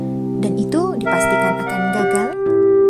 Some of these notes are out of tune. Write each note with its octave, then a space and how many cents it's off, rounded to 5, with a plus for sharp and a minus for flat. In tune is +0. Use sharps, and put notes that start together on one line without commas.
A#4 +0 E5 +0
D5 -5 F#5 -30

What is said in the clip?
dan itu dipastikan akan gagal.